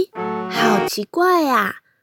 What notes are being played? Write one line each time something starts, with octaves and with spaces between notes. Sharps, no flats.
A2 F#3 A4
D#3 A#3 F#4 G#4 A4 G5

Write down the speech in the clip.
好奇怪呀！